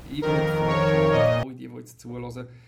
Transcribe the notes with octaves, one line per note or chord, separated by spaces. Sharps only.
F2 D#3 A#4
C#5
A#2 D#5